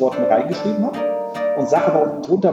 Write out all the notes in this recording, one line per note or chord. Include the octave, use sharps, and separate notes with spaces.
G3 D4 A4 C5
G3 D4 A4 C5
G3 A#3 D#4 A#4 D5
G3 A#3 D#4 A#4 D5
A3 D4 A4 D5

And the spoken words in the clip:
Worten reingeschrieben hat und sage aber unten drunter